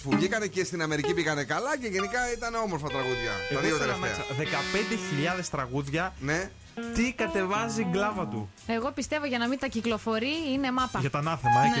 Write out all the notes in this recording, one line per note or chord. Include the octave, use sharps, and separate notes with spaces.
G3 G#3 D4 D#4 C7 D#7
G#4
F5 D6
B4 G5
G#4
F#3 D4
F4
A#3
E4
C#3
B3
G#2
G#5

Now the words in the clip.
που βγήκανε και στην Αμερική πήγανε καλά και γενικά ήταν όμορφα τραγούδια. Εγώ τα δύο ήθελα να τελευταία. ξέρω, 15.000 τραγούδια. Ναι. Τι κατεβάζει η γκλάβα του. εγώ πιστεύω για να μην τα κυκλοφορεί είναι μάπα. Για τα ανάθεμα, ε, Ναι. και